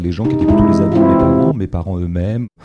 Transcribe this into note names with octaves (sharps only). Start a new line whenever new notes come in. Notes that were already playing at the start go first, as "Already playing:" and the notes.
C3 D#4
D#4
G#3 E4
E3
F4
C4 E4
C3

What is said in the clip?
Les gens qui étaient plutôt les amis de mes parents, mes parents eux-mêmes,